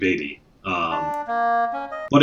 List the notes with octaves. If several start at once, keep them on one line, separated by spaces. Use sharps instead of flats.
D4
A#3
C#4
D#5